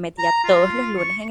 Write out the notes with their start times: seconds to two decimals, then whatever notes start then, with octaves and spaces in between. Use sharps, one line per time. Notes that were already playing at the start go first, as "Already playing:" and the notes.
0.18 A#5
0.44 F4
0.97 C#6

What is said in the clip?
metía todos los lunes en